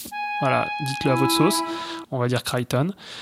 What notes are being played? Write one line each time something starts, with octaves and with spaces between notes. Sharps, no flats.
G#5
E4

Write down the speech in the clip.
Voilà, dites-le à votre sauce. On va dire Crichton.